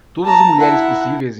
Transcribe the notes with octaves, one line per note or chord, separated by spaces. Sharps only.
A5 A#5
E4 F#5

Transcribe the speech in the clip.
Todas as mulheres possíveis